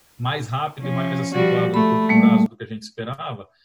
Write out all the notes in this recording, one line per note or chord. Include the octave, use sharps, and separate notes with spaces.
F3 C#4
F3 G3 F#4
A3 B5
A#2 G3 A3